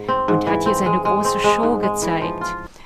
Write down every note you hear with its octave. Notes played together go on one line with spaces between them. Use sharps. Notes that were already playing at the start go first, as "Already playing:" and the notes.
Already playing: G#2
C4
G#2
E3
C4
G#3
G#3
C4
G#3
G#2
G#3
E3
F3
F4